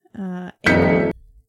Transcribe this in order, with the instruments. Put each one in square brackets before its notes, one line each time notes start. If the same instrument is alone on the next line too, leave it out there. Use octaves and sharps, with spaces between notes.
[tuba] D#1 [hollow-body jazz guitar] F2 [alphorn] D#4 [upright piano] G6 B6 C#7